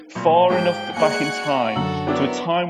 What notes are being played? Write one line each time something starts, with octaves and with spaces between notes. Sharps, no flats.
B1 A#2
G#2 F3 G4 G5
G#3 A#3 F#4 D5 G#5 F#6 G#6 C#7
F#2 D3 A4 E6 F#7
F#3 B3 D4 E4 A#4 E5 G5 D6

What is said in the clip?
far enough back in time to a time